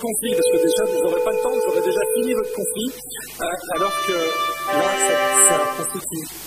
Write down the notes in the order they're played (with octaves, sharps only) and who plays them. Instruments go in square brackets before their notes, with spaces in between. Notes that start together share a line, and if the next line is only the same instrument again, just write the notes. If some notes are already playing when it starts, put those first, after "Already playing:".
[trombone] A4 [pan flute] B4
[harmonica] E4 D5 D6
[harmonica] C4 [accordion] G4 D5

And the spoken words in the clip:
conflit, parce que déjà, vous n'aurez pas le temps, vous aurez déjà fini votre conflit, euh, alors que là, c'est un conflit qui,